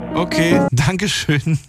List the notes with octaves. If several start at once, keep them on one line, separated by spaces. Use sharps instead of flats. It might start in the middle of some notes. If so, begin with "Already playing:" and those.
Already playing: C2 A#2 F3
D#4
D#4
D3 F3 G#3 C#4